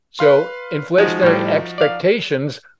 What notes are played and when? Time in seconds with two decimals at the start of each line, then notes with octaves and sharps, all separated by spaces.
0.19 B4 F5 C6
0.98 F3 G#3 D#4 F#4
1.23 A2 G3
1.78 D5 F5